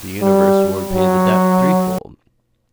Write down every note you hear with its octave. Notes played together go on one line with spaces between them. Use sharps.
G3
F#3